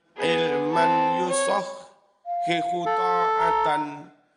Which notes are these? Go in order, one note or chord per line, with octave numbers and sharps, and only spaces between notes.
B3 G#4
C4 A4
C#5
F5
A4
A#5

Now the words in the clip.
ilman yusoh hikuta'atan